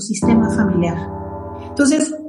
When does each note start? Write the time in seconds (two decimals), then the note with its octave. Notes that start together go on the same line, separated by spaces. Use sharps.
0.22 E2 G2 D4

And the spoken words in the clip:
sistema familiar. Entonces,